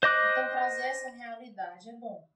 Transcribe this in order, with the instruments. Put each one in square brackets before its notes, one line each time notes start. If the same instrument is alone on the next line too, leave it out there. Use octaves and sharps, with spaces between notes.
[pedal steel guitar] C5 D#5 D6 F#6